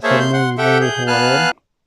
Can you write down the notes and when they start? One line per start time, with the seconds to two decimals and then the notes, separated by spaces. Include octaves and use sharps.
0.03 A#3 G#4 C5 C#5 E5 A5
0.20 C6 G6
0.33 F#5 C6
0.58 G4 A4 E5 F#5 G5
0.81 G#4 G6
1.07 B3 F5 G#5 A5 F6 F#6